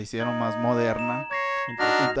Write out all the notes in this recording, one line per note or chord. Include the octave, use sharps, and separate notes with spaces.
D#4 G#6 F#7
A#5 E7
C#5 G#6 A#6 C7
D4 D#4 F#4 F6 A#6 F7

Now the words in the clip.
hicieron más moderna, Entre- Ent-